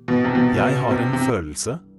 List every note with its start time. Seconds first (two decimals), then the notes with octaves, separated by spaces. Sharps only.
0.08 B2
0.24 C3
0.35 B2
0.57 B2
0.91 C3
1.13 C3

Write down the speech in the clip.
Jeg har en følelse,